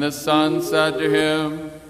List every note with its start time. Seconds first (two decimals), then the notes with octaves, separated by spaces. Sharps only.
0.23 D#4
0.44 F4
0.65 G#4
0.85 G#4
0.93 G4
1.01 G#4